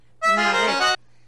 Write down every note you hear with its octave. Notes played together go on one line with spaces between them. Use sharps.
E5
F4 G#4
A#4 C5
C#4
F#4 D#5 F#5